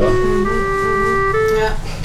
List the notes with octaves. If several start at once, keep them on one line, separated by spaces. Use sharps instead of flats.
F#4
G4
A4